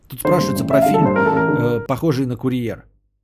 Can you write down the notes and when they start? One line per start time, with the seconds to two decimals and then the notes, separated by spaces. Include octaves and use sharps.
0.25 D3 C5
0.40 G2
0.56 A1
0.71 A1 E5
0.82 F5
0.86 D3
0.94 A4
1.02 G2 C5
1.16 A1 A#4
1.26 A4
1.33 A1 A#4
1.48 D3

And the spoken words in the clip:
Тут спрашивается про фильм, э, похожий на «Курьер».